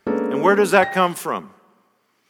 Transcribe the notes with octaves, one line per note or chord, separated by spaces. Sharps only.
G#3 A#3 B3 C#4 D4 A4
G5 A#6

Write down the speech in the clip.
And where does that come from?